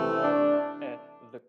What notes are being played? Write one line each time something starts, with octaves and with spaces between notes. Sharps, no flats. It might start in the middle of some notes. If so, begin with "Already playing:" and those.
Already playing: C3 E3 A3
D4